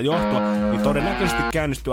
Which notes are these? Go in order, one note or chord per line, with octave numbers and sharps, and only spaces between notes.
G#2
A#2
B2
A#2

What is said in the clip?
johtua, niin todennäköisesti käynnistyy